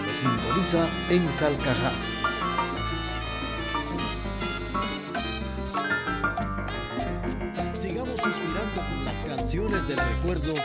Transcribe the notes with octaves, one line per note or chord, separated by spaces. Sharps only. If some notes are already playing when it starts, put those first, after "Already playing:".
Already playing: D3
F2
F3 C#6 E6
F1
C#6 E6
F3
G2
F3
F3
C#3
E3
G3
F3
A2
A2
A#1 D6 F6
F3 C#6 E6
F3 A#5 D6
A1
E3
A1
F1
F1
E2
D3 A#5 D6
F3
F3
G3
F2
F2
G3 C#6 E6
D3
F2
A2
G3
G3
D3 C#6 E6
G6
E1 F6 A6
D3 E6 G6
G1 D6 F6
G2
G1
A#1
A#1
F3
C#2
C#2
F3
A3
E3
A3
C#2 D6 F6
C#2
G3
G3
E3
G2
A#3
A#3
F2
E3 E6 G6
E3
F6 A6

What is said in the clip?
nos sintoniza en Salcajá. Sigamos suspirando con las canciones del recuerdo